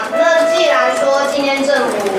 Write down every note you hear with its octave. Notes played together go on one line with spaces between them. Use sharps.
E5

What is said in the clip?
那既然说今天政府